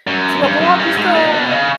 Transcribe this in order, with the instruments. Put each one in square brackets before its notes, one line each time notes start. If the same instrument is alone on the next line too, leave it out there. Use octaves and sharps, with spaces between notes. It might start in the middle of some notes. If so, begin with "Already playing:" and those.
[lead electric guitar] F#2
G2
F#2
G2
G#2
A#2
B2
C#3